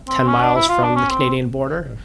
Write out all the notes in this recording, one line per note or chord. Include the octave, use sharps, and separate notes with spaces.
C4
C#4
D4
E4
F4
D4
C#4
C4